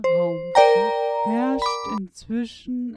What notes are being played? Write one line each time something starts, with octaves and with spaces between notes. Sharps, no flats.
C5
A#4 D5 G5 A#5
B5 D6